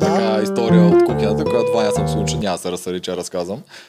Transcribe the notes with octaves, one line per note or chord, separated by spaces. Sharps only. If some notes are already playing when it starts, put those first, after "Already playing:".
G3
F3
F4
D2
B4
D#2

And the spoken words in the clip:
Да. така история от кухнята, която Ваня съм сигурен, че няма се разсъди, че разказвам.